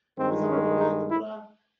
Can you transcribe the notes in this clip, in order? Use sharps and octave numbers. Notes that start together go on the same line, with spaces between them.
G2 D#3 G#3 C4
C#4
D#4
E4